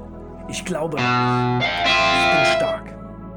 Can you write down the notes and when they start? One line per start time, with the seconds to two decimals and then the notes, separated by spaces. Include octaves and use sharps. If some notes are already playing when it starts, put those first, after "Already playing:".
0.99 B2
1.61 F5 G5
1.86 C4 F4 E5